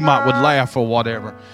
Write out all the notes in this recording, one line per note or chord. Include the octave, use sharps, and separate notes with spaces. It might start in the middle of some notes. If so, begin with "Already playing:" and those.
C#4